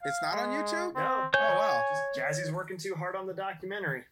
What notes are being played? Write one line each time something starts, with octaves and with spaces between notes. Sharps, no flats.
F5
G#3
C4
C#5 G#5 G6